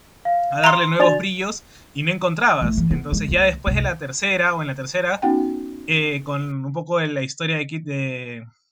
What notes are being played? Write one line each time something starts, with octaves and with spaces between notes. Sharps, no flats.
F5
A#5 C6
D4 F#4 D5 A6 F7
A1 A3
E3
B3
G#3
C#2 A3
F#1 C2
B3 C#4 D#4 F#4 F#5 G5